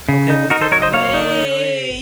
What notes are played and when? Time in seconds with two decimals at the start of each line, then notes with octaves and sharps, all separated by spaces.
0.09 C#3
0.30 D#4
0.50 D#4 F#4 A#4
0.61 A4 C5
0.71 F#3 A#4 C#5
0.82 C5 D#5
0.93 A#3 C#5 F5
1.14 D#4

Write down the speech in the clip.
Okay, let's touch on that. Hey, Wait, wait.